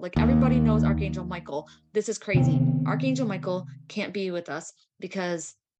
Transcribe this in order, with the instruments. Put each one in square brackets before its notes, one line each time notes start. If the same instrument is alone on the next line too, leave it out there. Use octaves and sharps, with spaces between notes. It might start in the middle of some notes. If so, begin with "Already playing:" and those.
[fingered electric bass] D#2
[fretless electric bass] C3 D#3 B3 C4